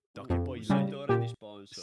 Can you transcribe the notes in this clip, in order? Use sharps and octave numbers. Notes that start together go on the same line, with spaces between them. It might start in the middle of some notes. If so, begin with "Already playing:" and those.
F2
C#3 G3
A#2 G4